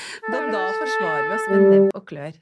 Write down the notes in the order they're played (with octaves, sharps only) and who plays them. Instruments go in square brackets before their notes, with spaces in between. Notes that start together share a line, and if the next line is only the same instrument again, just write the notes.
[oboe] A4
[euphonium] G3